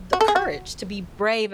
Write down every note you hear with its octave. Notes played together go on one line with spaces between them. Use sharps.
F#4
A4
G#4
F#4